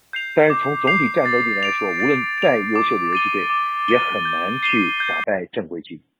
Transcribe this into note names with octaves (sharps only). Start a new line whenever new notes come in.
G6 C7 F7
D6
G6 C7 F7
A6
D7 F7
A6
D7 F7
D6
A6 D#7 G7
D6
A6 D#7 G7
G6
C7 D#7 G7
G6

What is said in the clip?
但是从总体战斗力来说，无论再优秀的游击队，也很难去打败正规军